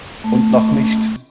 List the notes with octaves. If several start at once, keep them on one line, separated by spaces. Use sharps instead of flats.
A3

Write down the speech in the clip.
und noch nicht